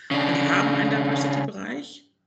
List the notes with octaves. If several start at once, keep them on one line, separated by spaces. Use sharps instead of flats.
C#3 D4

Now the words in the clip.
Und die haben einen Diversity-Bereich.